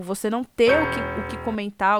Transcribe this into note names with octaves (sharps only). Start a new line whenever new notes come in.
E1 C#4 G6 C#7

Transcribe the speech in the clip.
você não ter o que, o que comentar,